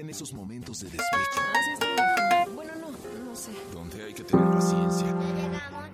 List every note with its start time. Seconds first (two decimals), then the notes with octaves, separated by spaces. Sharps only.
0.99 F5
1.13 C#5
1.37 C#5
1.55 A#5
1.81 A#4
1.98 F#5
2.17 F5
2.31 F4
4.33 F3 G3